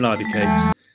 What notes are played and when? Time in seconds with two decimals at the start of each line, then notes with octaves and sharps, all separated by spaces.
0.16 A3
0.25 G#3
0.33 F#3
0.41 E2 E3 A3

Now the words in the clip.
lardy cakes.